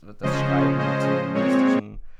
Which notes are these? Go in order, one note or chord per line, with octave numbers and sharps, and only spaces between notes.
C#3 F3 G#3 C#4 C5 D#5
C5 D#5
A#2 G#3 C4 C#5